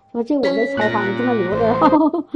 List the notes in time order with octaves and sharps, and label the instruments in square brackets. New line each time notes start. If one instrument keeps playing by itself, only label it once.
[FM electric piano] C#4 B6
[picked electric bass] A#2 [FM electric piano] F#6 A#6
[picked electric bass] A1 [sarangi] C5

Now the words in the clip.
说这我的财产，我不能留着，